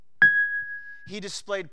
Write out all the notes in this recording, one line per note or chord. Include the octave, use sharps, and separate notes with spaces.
G#6